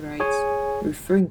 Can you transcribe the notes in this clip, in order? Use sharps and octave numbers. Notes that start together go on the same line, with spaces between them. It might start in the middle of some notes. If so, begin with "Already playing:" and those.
G#4 C#5 G#5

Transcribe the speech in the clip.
writes, referring